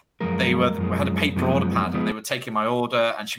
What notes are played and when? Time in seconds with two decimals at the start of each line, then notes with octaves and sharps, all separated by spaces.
0.21 F#2 F3 G#3 A#4
0.78 F#2 F3 G#3
1.36 F#2 F3 G#3 B3
1.94 F3 G#3 B3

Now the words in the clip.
they were had a paper order pad and they were taking my order and she